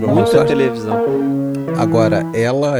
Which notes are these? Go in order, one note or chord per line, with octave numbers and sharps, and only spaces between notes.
G#3
A#3
A#3
C#3
E3